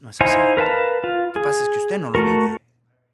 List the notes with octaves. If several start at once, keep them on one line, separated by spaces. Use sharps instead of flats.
D#4 E4 C5 F5 G#5
A#4 B4 F5 A5
F4
G#4
A3 F#4 A#4